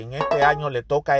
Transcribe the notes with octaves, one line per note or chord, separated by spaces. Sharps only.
C#5
E5
G#4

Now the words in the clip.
en este año le toca